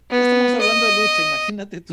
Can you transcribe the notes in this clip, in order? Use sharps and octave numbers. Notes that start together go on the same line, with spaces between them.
B3
D#5